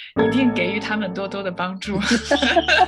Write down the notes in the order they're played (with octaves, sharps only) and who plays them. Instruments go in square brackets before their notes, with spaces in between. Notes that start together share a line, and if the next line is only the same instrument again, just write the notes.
[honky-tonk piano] A1 A#3 A4 G#6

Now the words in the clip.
一定给予他们多多的帮助。